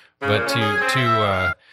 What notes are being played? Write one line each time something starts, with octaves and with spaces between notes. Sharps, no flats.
C#3
A#2
C#4
G#4
C4
E5
D#3
F5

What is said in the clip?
But to to uh